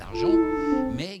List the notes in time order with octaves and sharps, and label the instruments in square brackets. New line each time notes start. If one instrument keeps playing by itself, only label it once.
[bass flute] F4 [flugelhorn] A4
[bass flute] E4
D#4
D4
C4